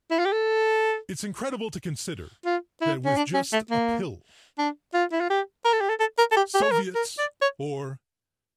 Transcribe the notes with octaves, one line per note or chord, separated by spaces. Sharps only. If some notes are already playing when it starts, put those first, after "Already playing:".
E4
F4
G4
A4
F4
E4
C#4
D4
C#4
A3
A#3
D4
F4
E4
F4
G4
A#4
A4
G4
A4
A4
A#4
A4
G4
G4
C#5
A#4
A#4
D5
C#5